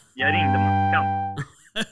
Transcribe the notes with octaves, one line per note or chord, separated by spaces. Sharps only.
G2 G5